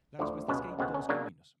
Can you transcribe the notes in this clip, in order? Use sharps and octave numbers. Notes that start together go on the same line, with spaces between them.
D2 D3 F3
C#2 B2 G#3 B3 C#4
C#2 B2 G#3 B3 C4
C#4
C#3 F#3 A#3 D4